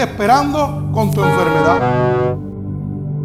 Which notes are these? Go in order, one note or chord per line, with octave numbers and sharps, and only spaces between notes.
C#4 A#4
B2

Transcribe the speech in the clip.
esperando con tu enfermedad.